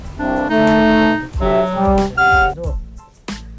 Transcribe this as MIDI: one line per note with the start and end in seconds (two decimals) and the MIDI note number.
0.19 0.47 36
0.19 0.47 43
0.19 0.47 48
0.19 0.48 62
0.50 1.12 57
0.50 1.27 63
1.41 1.62 38
1.41 2.04 54
1.41 1.62 67
1.41 1.62 76
1.75 2.04 55
2.18 2.47 49
2.18 2.47 67
2.18 2.47 78
2.18 2.44 89